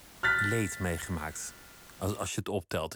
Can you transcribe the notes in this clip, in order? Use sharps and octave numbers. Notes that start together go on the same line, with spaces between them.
F6 F#6 A6 B6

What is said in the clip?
leed meegemaakt. Als, als je het optelt.